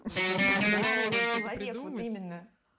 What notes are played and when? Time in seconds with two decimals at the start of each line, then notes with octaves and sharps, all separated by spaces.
0.16 F#3
0.38 G3
0.61 G#3
0.83 A3
1.12 A#3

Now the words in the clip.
Вот надо как-то да, новое ты же человек, придумать. вот именно.